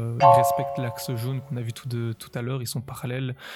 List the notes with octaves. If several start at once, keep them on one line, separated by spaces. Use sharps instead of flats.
C#5 F5 G5 A5 C6 C#6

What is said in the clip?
ils respectent l'axe jaune qu'on a vu tout, de, tout à l'heure, ils sont parallèles